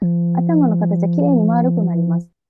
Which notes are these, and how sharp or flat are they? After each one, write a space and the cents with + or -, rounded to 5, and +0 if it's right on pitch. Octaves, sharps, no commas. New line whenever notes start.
F3 -30